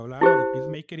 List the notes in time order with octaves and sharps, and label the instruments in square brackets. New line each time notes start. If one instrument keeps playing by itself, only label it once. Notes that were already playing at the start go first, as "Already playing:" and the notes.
[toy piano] E4 G4 C5